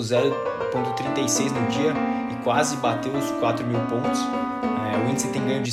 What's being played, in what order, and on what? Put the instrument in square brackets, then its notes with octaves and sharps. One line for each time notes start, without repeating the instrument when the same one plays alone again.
[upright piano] A#4 C5
C5 D5
B4 C#5
A#4 C5
G4 A4
D4 E4
A3 B3
A#3 C4
B3 C#4
A#3 C4
B3 C#4
C#4 D#4
D4 E4
C#4 D#4
B3 C#4
B3 C#4
B3 C#4
A3 B3
A#3 C4
G3
G3
G#3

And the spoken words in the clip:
0,36 no dia e quase bateu os 4 mil pontos. É, o índice tem ganho de